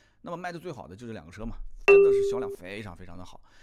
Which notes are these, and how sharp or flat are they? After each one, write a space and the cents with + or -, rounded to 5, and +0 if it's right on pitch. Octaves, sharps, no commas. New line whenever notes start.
G4 +25